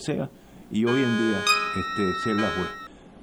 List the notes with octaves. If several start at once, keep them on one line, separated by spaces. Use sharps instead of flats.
G#3
D#6 E6 A#6 D#7
G#3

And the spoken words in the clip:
sea, y hoy en día este, ser la juez